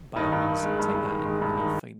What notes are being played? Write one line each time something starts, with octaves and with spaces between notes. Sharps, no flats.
G2 D#3 D#4
G2
D#3
G#3
G2
G2
D#3
G#3
G2
D#3 D#4